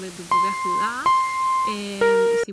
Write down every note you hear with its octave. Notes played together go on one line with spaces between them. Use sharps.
C6
C6
A#4